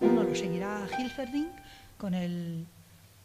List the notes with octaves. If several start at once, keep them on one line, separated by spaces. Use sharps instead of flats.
F3 B3 F4 G4 A#4
G5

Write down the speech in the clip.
Uno lo seguirá Hilferding con el,